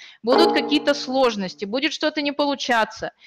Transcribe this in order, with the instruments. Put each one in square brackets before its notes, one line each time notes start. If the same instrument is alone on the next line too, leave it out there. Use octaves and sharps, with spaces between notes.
[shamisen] D3 A#3 G#4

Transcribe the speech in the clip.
будут какие-то сложности, будет что-то не получаться.